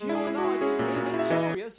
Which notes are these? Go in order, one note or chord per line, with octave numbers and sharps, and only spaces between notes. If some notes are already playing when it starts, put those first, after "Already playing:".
Already playing: G#3
E4
G#4
E4
F#4
E4
C#4 G#4
A#2
A#2
E4
E5
E3 D#5